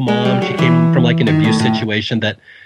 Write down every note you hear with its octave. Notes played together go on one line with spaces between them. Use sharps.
G#3
G3
F#3
E3
D#3
A2
A2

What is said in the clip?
mom. She came from like an abuse situation that